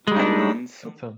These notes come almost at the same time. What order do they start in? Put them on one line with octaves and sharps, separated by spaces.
G#3 G3 D#4 D4